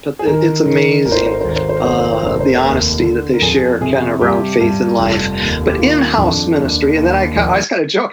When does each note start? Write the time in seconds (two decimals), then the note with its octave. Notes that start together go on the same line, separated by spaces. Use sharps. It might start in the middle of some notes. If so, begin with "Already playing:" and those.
0.19 G#4
0.26 D#3 A#4
0.66 D#3
1.05 G#1 A#4
1.12 C5
1.20 A#4
1.26 C5
1.34 A#4
1.41 C5
1.45 G#1 A#4
1.56 C5
1.62 A#4
1.69 C5
1.76 A#4
1.84 F1 C5
1.90 A#4
1.98 C5
2.05 A#4
2.13 C5
2.20 A#4
2.23 F1 C5
2.34 A#4
2.40 C5
2.48 A#4
2.56 C5
2.62 D#2 A#4
3.03 D3
3.34 A#4
3.42 F2 G#4
3.81 C3 G#4
4.21 G2 G4
4.60 G2
4.99 F1
5.40 D#2
5.70 G4
5.78 D#3 F4
6.18 F2 D4
6.57 D#2 D4
6.97 D#2
7.36 A#1